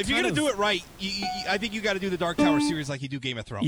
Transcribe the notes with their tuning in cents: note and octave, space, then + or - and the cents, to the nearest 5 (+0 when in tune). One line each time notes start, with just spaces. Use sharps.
F#5 -5
D4 +5